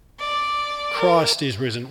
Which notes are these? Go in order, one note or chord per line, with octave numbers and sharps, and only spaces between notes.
D5
A#4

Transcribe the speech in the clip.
Christ is risen.